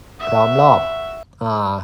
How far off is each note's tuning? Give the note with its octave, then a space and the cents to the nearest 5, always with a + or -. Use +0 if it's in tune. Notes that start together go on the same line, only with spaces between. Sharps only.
F#4 +0 E5 +0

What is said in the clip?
ล้อมรอบอ